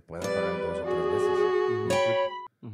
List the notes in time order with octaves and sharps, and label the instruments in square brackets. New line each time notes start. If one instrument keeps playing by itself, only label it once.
[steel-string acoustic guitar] F2 D5 [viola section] G3 B4
[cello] F#4 [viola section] G#4
[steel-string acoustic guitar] C#5 G5 [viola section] B5